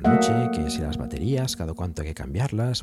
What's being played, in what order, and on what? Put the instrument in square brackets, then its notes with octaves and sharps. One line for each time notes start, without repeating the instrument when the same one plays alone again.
[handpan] F#3 A3 A#3 D#5 E5 F#5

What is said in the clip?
noche, que si las baterías, cada cuánto hay que cambiarlas,